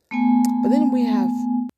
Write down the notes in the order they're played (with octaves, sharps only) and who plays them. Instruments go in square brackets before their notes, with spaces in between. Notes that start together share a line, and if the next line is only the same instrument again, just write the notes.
[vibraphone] A3 B3 G#5